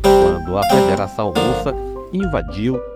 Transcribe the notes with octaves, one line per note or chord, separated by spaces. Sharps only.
C3 G3 C4 G5
F5
C3 G3 C4 G5
D3 F3 A#3